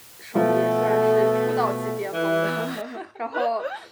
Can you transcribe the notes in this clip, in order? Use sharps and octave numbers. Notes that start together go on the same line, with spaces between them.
B2 F3 A3 A4
E3